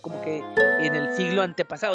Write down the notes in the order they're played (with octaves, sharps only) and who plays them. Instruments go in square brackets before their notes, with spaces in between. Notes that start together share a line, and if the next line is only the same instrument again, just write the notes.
[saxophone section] C#3 F3 G#3
G#2 F4
[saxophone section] A3 B3 [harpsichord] A4 C#5 [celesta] A6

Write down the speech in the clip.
como que en el siglo antepasado,